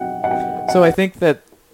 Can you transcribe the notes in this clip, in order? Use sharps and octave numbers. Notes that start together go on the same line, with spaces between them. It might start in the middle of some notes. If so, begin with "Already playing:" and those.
Already playing: F#5 G5
F#5
G5
F#5